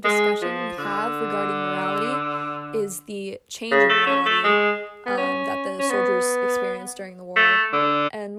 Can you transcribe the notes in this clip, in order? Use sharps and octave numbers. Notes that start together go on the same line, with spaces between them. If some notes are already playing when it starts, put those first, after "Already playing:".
G#3
F3
D3
C#3
A3
C#4
A3
G#3
B3
C#4
C#4
B3
A3
D3